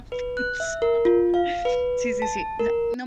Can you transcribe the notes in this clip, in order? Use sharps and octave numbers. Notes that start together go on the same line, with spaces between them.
B4
F#6
E5
A#4
F4
F5
B4
A5
A#4